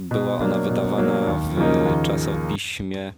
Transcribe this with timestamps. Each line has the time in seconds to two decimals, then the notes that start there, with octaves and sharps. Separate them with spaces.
0.11 B2
0.40 F#3 A#3 D4
0.69 B2
0.98 F#3 A#3 D4
1.27 D#2
1.57 C#3 F3 A#3 D#4
1.86 D#2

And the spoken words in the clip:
była ona wydawana w czasopiśmie